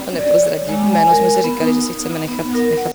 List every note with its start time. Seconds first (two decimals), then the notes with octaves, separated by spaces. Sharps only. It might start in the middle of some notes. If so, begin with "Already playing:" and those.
0.18 D5
0.39 C#5
0.69 G#3
0.93 G#5
1.10 A#4
1.44 B3
1.60 D#4
2.29 B3
2.54 A#4
2.77 F#5